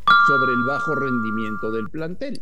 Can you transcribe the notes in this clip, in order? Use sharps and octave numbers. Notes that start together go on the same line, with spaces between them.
D6 F6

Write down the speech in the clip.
sobre el bajo rendimiento del plantel.